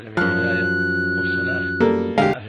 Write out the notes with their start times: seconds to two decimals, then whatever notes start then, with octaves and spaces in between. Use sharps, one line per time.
0.17 F#2 F3 F6 F#6
1.80 G3 A#3 A4
2.18 E1 D3 G#3 G4 F5